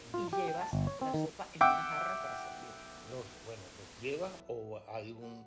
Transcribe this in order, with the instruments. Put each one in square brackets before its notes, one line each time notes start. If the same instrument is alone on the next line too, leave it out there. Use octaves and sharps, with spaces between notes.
[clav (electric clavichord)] F4
G4
G5
A5
G1
C#5
C4
D#3
[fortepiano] E5 F#5 G5 D6 E6